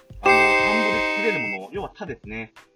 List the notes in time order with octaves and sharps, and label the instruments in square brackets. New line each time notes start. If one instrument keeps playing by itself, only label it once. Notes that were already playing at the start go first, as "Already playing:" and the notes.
[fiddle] D#4 [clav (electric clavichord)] G4 [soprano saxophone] C5 [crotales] C7 C#7 E7